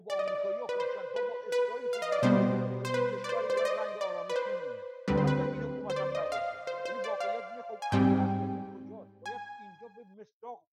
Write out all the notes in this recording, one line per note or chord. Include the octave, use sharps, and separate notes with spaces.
D5
D#5
D5
B4
C5
B4
B4
F5
D#5
D5
B2 G3 B3 C5
C5
B4
D5
C5
C5
D5
D#5
D5
B4
C5
D2 D3 G3 C4 B4
C5
B4
C5
D5
D#5
F5
C5
C5
D5
F5
G#5
G#2 G3 C4 G5
G#5